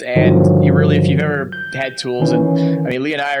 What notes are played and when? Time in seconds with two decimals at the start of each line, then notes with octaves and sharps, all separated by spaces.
0.15 G2 D3 D#3 F3 F#3
1.52 G6
2.20 D#3 E3 C#4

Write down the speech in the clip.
and you really, if you've ever had tools, and I mean, Lee and I are